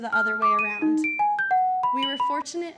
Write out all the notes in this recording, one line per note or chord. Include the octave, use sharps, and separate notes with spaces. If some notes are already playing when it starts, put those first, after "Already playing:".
F6
D6
D#7
D#4
D7
G#5
G6
F#5
B5
F#7
B5